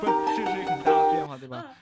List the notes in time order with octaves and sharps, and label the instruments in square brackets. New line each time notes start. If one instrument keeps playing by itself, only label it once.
[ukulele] D#4 G4 A#4 A#5
A5
F#5
F#5
D#4 G4 A#4 G5